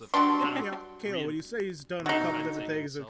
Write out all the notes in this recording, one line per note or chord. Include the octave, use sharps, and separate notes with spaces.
F#3 G3 D4 C6
F#3 D#4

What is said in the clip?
years of kind of. Yeah, Kayla, rein- when you say he's done a couple different things and himself.